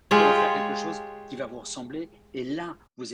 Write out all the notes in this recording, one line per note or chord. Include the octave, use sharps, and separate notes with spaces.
G#3 F4 G4 C#5